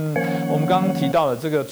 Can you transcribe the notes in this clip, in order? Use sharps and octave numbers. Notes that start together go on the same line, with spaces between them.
D#3 F3 A#3 C#4 C#5 F#5